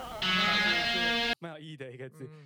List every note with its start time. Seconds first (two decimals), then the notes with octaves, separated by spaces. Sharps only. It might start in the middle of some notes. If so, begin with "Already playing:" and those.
0.23 F#3
0.38 G#3
0.52 G#3
0.67 A#3